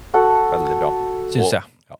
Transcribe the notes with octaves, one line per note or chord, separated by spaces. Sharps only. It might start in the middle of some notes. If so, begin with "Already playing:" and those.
F#4 A4 F#5